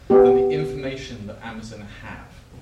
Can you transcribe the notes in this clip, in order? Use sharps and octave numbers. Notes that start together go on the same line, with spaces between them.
B3 G4